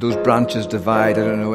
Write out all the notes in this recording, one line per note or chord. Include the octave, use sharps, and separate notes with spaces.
E2 F3 G#3 D#4 F5
E3 F3 C4 D#4 A#4 C#5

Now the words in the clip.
those branches divide, I don't know,